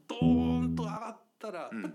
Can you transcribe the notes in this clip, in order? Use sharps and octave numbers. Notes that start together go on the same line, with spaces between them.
E2